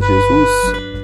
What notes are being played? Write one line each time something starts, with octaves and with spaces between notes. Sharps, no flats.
B4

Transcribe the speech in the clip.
Jesus,